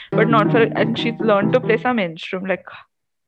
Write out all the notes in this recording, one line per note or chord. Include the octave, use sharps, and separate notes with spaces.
E3 G3
D#3 F#3
C3 E3
D#3 F#3
D#3 F#3
C3 E3
E3 G3